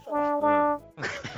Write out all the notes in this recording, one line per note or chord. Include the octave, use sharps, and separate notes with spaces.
D4
D4